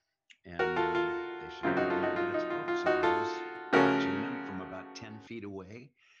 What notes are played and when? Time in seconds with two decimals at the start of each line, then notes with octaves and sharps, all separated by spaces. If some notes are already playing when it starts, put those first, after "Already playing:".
0.59 F#4 A#4
0.76 F4 A4
0.95 F4
1.63 F#2 C#3 F#3 C4 F4
1.77 D#4 F#4
1.90 F4 A4
2.03 D#4 F#4
2.16 F4
2.34 D#4
2.50 F4
2.68 F4
2.86 D#4 F#4
3.03 F4 A4
3.73 C#3 F3 A3 C#4 F#4 A#4